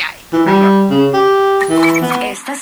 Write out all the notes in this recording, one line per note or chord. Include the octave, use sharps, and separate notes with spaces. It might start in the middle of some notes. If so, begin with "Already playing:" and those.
E3
G3
C#3
G4
E3
B3